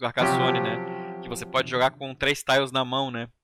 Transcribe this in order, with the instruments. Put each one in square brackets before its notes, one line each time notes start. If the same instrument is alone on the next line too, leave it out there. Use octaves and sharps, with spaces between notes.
[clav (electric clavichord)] C3 F3 F#3 C#4 G4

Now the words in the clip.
Carcassonne, né? Que você pode jogar com três tiles na mão, né?